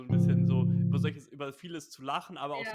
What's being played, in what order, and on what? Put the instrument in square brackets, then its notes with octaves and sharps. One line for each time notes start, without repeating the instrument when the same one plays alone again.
[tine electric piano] A2 C#3 F3